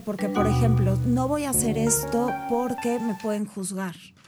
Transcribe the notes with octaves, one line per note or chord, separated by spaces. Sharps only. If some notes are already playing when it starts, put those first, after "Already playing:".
G3 D4 B4
D#2 B2 B3 F#4 F#5 D6
D2
A#4
C#4
G5
A5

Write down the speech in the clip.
Porque, por ejemplo, no voy a hacer esto porque me pueden juzgar